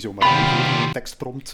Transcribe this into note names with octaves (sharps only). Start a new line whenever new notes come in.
C3 D#3 G3 B3 F4 G5 B5